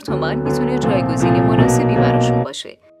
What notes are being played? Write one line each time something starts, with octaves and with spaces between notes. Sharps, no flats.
D2 D3 F#3 B3
D2 D3 F#3 B3
C2 A#2 F3 A3 C4
C2 A#2 F3 A3 C4
B1 B2 F#3 A#3
B1 B2 F#3 A#3